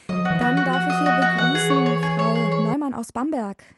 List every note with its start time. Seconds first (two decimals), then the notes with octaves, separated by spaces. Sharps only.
0.09 F#3 D#5
0.20 F3 F#4
0.30 E3
0.41 F3 F#4
0.57 F#4
0.73 F#4
0.90 D#5
1.06 F#4
1.22 F#4
1.38 E3 F#5
1.55 G#4
1.70 C#5
1.86 C#5
2.03 G#4
2.19 C#5
2.35 G#4
2.52 C#5